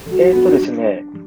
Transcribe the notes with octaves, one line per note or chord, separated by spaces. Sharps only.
F#4
F#4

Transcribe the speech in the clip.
えっ、とですね、